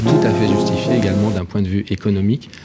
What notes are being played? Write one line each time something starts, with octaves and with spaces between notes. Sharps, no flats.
C3 F3 G#3 C4 F4
C3 F3 G#3 C4 F4
E3 A3 C4 E4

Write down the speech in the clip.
est tout à fait justifié également d'un point de vue économique,